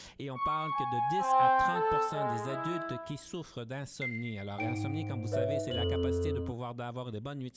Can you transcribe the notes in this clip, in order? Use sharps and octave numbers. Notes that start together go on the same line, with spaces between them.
C#6
G#5
C4
A4
G#3
E4
C7
G#2 G5 D7
B4 C#5 E5
F2 C5 F#7